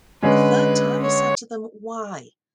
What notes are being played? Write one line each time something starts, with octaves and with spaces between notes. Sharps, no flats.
D3 G#3 C#4 B4
C#5